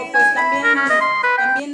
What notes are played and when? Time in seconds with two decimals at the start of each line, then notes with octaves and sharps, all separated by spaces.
0.14 G#5
0.37 B5
0.63 A#4
0.75 C#4
0.90 D#5
1.01 C6
1.23 B4
1.38 G5